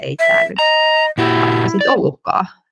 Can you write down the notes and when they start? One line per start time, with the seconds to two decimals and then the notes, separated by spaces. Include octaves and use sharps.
0.19 E5
0.59 D#5 A#5
1.18 A#2 E4 F#4 G4
1.81 D5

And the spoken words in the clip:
ei tämä nyt vaikka sitten ollutkaan